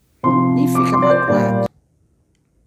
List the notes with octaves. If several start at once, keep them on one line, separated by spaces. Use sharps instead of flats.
C3 F3 C6
D6
C6
D5
C5
A#2 G3 D5